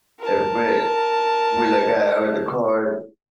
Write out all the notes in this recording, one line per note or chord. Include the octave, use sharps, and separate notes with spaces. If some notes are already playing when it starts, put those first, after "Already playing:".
A#4 A5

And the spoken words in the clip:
And but when I got out of the car,